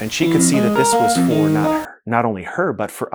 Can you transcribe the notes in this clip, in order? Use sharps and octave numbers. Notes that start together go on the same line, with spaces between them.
E3
F2
G#3
A#4
A#3
F2
D#3
D#4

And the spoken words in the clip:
And she could see that this was for not her, not only her, but for